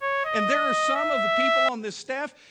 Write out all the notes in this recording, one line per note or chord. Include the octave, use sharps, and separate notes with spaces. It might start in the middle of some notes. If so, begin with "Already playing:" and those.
Already playing: C#5
D#5
E5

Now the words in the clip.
And there are some of the people on this staff